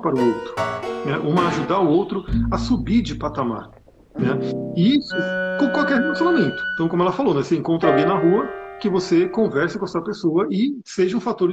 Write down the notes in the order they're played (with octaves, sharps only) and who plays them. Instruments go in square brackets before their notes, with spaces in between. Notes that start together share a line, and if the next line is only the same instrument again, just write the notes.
[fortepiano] A#4 B4 A#5
A#1 C#5 E5 F#5 A#5 D6
A#3 F#4
F2 B2 D3 E3 F3 A3
[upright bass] A1 A#3
[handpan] C3 E3 G3 A#3
[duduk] F#3 [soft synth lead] F#6
[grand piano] G4 D5 D#5 F5